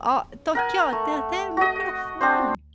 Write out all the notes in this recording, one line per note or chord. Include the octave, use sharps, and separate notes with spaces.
A#4 F#5 G#5
A3
F#4 D#5
C4 D4 C5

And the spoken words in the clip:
Ó, tô aqui, ó, tem até microfone.